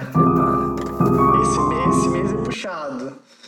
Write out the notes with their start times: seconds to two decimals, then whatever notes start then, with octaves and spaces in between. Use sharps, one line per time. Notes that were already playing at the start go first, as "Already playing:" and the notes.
Already playing: C3
0.15 C2 C3 F3 G#3 D6
0.26 D#6
0.37 D6
1.00 C2 C3 F3 G#3 D#6
1.18 C#6
1.28 D6
1.57 C6
1.80 C6
1.85 C2 C3 F3 G#3 C#6